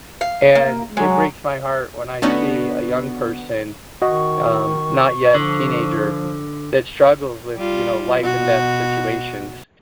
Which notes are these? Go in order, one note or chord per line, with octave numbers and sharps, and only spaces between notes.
F5
A#3
F#3 G#3
D3 A3 B3 C#4 D#4 F#4
D#3 F#4 D#5 C#6
D3 F3
G3 F4
B2 F#4